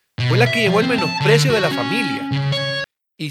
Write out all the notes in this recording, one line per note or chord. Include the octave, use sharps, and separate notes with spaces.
B2
E5
F3
C4
A5
D3
F#4
C#4
C#3
C#5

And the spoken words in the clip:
Fue la que llevó el menosprecio de la familia. Y